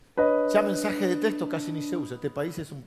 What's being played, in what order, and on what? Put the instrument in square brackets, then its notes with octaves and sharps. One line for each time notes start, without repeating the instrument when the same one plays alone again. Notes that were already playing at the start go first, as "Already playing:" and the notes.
[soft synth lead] D4 [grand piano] B4 C#5 D#5